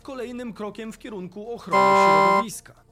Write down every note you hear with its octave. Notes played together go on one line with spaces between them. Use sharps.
G3 C6